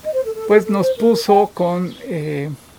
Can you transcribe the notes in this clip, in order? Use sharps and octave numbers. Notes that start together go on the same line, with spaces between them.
D#5
C5
A4
A4
A4
A4
C5
A#4
G5